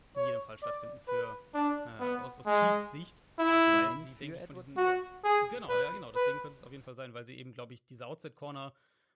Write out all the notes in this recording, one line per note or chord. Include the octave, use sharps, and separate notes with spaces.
C#5
D5
B4
D4
B3
G#3
E4
F#4
G#4
B4
B4